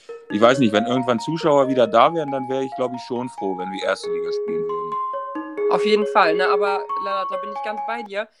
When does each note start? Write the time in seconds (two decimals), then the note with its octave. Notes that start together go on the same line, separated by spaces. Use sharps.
0.09 A#4
0.30 D#4
0.53 C#5
0.74 F5
0.97 A#5
1.18 A#5
1.41 A#4
1.62 D#5
1.84 A#4
2.07 G#5
2.28 G#5
2.50 G#5
2.72 F5
2.94 A#5
3.16 A#5
3.38 G#5
3.60 G#5
3.82 A#4
4.04 G#4
4.26 G#4
4.48 G#4
4.69 C6
4.92 C6
5.13 C#5
5.35 D#4
5.58 G#4
5.79 G#4
6.02 C#5
6.23 G#4
6.45 G#4
6.67 A#5
6.89 C#6
7.11 C#6
7.33 C#5
7.56 G#5
7.78 G#5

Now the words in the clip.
ich weiß nicht, wenn irgendwann Zuschauer wieder da wären, dann wäre ich, glaube ich, schon froh, wenn wir erste Liga spielen würden. Auf jeden Fall, ne? aber Lennart, da bin ich ganz bei dir.